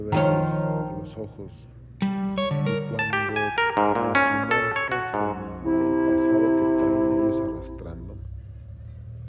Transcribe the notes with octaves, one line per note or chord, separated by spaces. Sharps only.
D#3 F3 C#5
G3
C#5
D3
A#4
A5
G4
G#5
A#4
G#2
A#2
C#4
A4
C#5
F#4
G#2
C3 E4